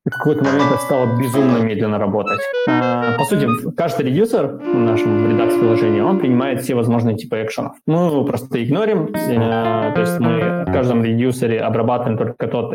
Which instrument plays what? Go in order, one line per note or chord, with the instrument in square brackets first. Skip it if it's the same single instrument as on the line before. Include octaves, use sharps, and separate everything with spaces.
[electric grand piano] F#6
[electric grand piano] G2 D#5 G6 [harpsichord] G#4 C5 G#5
[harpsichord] C#4 D5 A5 [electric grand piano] B5 B6
[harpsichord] A2 [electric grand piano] C4 E4 G#4
[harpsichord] A1 A#2
[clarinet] E6
C#5
B4
D#4
C5
A#4
A#5
G#3
D#6
[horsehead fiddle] D4 F4
[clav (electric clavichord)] D#4
A2
G5
F4
D4
F3
E3
F3
F#2